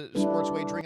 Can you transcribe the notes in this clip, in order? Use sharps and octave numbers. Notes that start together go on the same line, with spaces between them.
G3 D4 E4 A4 B4